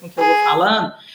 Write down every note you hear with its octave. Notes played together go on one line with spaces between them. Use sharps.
G#4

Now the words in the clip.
com o que eu vou falando.